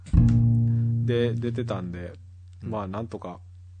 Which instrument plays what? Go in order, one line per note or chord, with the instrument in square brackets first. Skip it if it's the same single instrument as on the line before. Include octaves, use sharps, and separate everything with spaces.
[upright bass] A#2 D3